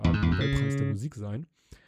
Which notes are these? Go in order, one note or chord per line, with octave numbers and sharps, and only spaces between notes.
E2
G#2
E2
F#2
C#3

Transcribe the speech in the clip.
Art Nobelpreis der Musik sein.